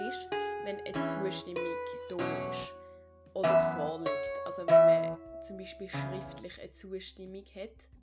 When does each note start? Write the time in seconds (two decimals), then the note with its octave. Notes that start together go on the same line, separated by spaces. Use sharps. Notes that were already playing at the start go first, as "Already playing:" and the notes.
Already playing: F#4
0.32 G#4
0.94 E2 E3 C#4
1.56 B4
2.19 E2 B2 F#3 C#4 C#5
3.43 F#2 E3 B3 E5
4.06 C#5
4.68 E2 E3 E5
5.93 E2 C#3